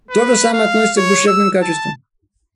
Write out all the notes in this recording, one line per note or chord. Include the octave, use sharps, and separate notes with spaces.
B4
F5
C#5
E6
A5